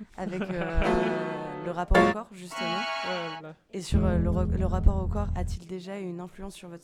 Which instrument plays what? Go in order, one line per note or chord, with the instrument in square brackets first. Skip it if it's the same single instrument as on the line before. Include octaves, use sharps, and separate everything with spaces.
[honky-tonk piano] F#3 A3 B3 F4
F#2 A#2 G#3 C#5 F5 A6
[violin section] E5 G#5 A#5 C#6 F6 F#6
[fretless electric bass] D1 E2 G#3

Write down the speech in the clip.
avec euh, le rapport au corps justement. Ah. Et sur euh, le, le rapport au corps, a-t-il déjà eu une influence sur votre